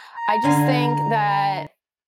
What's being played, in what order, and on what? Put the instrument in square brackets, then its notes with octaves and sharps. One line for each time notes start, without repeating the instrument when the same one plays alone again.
[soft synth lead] A#5
[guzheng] D3 F5 G#5